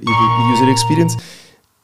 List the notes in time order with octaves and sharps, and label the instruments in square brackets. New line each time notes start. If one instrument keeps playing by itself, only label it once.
[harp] A#2 [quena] A#5 [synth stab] C#6